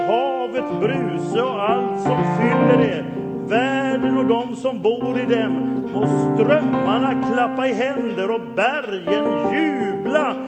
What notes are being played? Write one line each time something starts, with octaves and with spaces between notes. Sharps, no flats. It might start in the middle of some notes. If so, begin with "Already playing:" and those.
Already playing: F4 F5
D4 D5
F3 F4
D3 D4
F3 F4
G3 G4
G3 G4
D3 D4
F3 F4
A#3 A#4
C4 C5
D3 D4
C3 C4
A#3
G3
A#3
C3 C4
A#3
C3 C4
C3 C4
A#3
C3 C4
A#3
C4
A#3
G3
A#3
C3 C4
D3 D4
G3
A#3
C3 C4
C4 C5
C4 C5
C4 C5
A#3 A#4
D4 D5
A#3 A#4
G3 G4
G3 G4
G3 G4
A#3 A#4
C4 C5